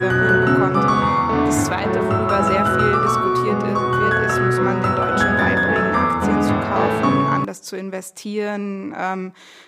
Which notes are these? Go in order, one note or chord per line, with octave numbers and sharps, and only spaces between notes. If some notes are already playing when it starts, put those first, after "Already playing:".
Already playing: B2 G#6
F#6
F#3 A3
F#6
C#3 E6
G#3 B3 D6
C#6
E2
D3 A3
A2
F#3 A3
A2 E6
E6
E3 G#3
E6
B2 F#6
E6
A3 D6
C#6
B2
G#3 B3
B2 C#6
F#6
A3
G#6
B2 E6
F#3 B3
A2 E6
F#6
G#3 B3
G#6
F#2 A6
G#6
E3 A3
E6
E2 D6
D3 G#3 B3
A2
E3 A3
C#3 C#6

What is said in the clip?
ähm, hinbekommt. Das Zweite, worüber sehr viel diskutiert wird, ist, muss man den Deutschen beibringen, Aktien zu kaufen, anders zu investieren, ähm,